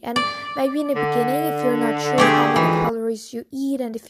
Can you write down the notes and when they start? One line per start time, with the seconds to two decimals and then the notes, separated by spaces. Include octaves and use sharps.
0.16 D5
0.96 D3
2.18 A3 G4 G#4
2.56 E3 F3 G#3 D#4